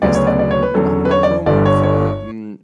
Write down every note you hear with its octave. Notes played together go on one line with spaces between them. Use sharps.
D2 C#3 F#3 B3 D5
C#5
D5
D5
C#5
B4
E2 D3 F#3 C#4 A4
B4
C#5
D5
G1 G2 D3 G3 D5
C#5
C#5